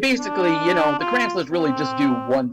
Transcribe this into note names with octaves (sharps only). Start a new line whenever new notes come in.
D4
F4
C4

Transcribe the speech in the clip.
basically, you know, the Kranzlers really just do one